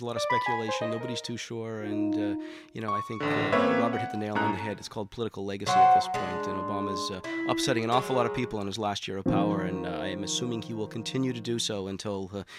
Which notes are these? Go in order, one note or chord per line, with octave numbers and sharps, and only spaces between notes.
D5
B5
G#5
C5
D#5
A#4
D#4 F4
C#6
A1 D3
A#3 C4 C#4 B4 C#5 E5
F#5
A2 C#4 A4 A#5 F#6
F#3 C5 F#5
G#3 D4
E4
F#3 G#3
D#3 F3